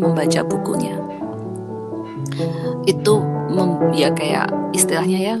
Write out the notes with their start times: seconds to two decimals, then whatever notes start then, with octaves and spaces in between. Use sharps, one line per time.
0.02 E3
0.26 E3
0.50 G3
0.73 D4
0.98 D4
1.21 A2
1.45 F#3
1.69 A3
1.92 E4
2.16 C#3
2.39 E3
2.63 B3
2.87 D3
3.10 D3
3.34 A3
3.57 D4
3.81 E3
4.05 E3
4.29 G3
4.52 D4
4.76 F#3
5.00 F#3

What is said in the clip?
membaca bukunya. Itu mem- ya kayak istilahnya ya